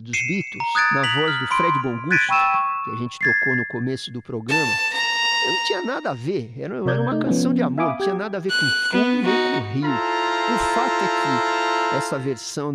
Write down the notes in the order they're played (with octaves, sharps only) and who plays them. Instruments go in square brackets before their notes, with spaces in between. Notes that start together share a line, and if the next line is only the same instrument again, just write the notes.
[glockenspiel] C7 C#7 D#7 E7
A#5
D#6 F#6 G#6 A6 D7
B6 F7 F#7
F6
B5 C6 D7
[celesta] F#6 G#6 A6 B6 D7 D#7
G5 B5 C#6 E6 D#7 E7
C#6
G#6 A6 C7
[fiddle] A5
A#5
[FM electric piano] C3 A#4 D5 G6 G#6
A3 D#4
F3 B3 C#4
E5 F5 G#5 B5 D6 D#6
G4 G5 G#6
[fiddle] F#6
B3
D#4 F#4
[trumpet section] E4 F4 A4 C5 A#5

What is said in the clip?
dos Beatles, na voz do Fred Bongusto, que a gente tocou no começo do programa. Eu não tinha nada a ver, era, era uma canção de amor, não tinha nada a ver com Fool nem com Rio. O fato é que essa versão